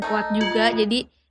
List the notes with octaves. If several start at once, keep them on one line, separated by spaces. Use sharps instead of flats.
A3 D#4
F4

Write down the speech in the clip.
kuat juga. Jadi